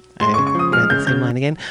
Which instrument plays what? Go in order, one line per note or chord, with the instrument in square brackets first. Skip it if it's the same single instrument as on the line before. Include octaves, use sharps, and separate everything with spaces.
[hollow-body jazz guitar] G#3 [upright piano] C6
[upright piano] C#6
[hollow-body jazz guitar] C#3
[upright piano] C#6
[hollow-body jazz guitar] F3 [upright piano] D#6
[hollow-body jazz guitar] G#3 [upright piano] F6
[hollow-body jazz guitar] C#3 [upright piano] G6
[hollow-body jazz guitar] C#3 [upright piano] G6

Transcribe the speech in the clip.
I read the same line again,